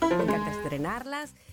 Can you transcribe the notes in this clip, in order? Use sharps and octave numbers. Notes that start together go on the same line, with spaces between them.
E4
F3
A3
G#3